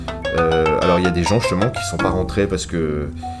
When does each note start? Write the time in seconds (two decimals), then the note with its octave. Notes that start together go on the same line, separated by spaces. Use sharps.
0.08 A3
0.25 C#5
0.38 B3
0.51 F#5
0.66 A4
0.82 A3
1.05 F4
1.26 A#5
1.44 C5
1.61 E4
1.76 F5
1.99 C#4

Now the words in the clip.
Euh, alors il y a des gens justement qui sont pas rentrés parce que